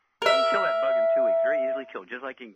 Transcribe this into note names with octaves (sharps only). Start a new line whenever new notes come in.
A#4 E5